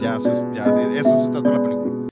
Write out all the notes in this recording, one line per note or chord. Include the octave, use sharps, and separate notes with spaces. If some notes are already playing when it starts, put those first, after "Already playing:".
Already playing: B2 G#3 B3
B2 D5
G#3 B3 D#5
B2 E5
G#3 B3 D5
B2